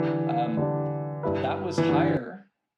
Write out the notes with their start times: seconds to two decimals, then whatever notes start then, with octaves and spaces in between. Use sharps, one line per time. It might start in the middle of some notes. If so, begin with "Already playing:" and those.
Already playing: D3 E3 G3 D4
0.57 D3 G3 D4
1.23 G2 G3 E4 B4
1.78 E3
1.89 G2 D3 G3 E4 B4